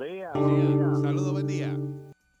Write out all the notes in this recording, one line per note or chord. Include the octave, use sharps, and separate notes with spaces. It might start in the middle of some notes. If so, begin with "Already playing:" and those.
C#3 D4 D#4 G4 A4